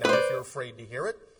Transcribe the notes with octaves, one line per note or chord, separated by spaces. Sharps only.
B4 C5 D5